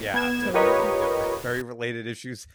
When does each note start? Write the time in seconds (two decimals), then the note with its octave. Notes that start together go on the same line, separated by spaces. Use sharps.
0.14 B3 G#6 E7
0.54 F4 G4 A#4 B4 C#5 D#5